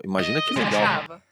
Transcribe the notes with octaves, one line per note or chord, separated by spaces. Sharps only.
D#5
D3 G#3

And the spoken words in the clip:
Imagina que que legal. Você achava?